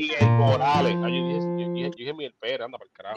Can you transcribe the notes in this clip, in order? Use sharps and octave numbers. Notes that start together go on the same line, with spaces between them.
A#2
D3
F3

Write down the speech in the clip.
Miguel Morales. Ah, yo, dije, yo, dije, yo dije Miguel Pérez, anda para el carajo.